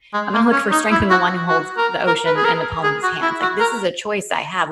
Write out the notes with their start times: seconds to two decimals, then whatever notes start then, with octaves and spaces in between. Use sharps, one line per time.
0.14 G#3
0.34 A#3
0.52 C#4
0.71 D#4
0.91 E4
1.10 F#4
1.48 F#4
1.77 A#4
2.07 A#4
2.25 B4
2.36 G#4
2.45 A#4
2.83 G#4
3.03 F#4
3.22 E4
3.42 F#4
3.60 A#4